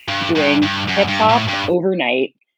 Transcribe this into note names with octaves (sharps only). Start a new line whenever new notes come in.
G2
G2
G2
F#2
G2
A2
G2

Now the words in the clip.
doing hip hop overnight,